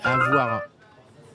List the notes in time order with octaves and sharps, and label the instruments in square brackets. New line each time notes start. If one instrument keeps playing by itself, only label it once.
[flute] C5 [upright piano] F6
[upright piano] E6
D#6 F6
[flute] D5
[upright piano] D#6 F6
[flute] D5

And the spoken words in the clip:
avoir